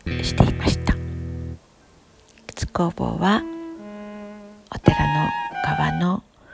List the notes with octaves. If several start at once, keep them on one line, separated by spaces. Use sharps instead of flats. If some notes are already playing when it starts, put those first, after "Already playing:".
E2 B2
E4
G#3
G#5 A#5
F#5 G5